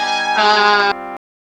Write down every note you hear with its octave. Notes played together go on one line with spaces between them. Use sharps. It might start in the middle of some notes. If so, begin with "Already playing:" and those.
Already playing: G3 B3 D#4 G4 G#5
G3 C4 F4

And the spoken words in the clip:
Ah,